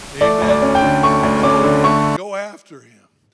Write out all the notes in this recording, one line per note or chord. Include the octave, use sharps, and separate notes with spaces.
A3 D5
D2
D5
C#4
G5
D3
A3 C#6
D2
C#4 D6
D3
A3 C#6